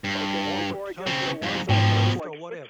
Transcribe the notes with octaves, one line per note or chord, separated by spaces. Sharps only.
G2
C#3 C4
F2 G#2
G#2 B2 F3 G5